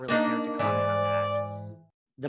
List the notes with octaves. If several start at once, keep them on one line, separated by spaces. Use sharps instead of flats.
A#3 D4 D#4
G#2 E3 D5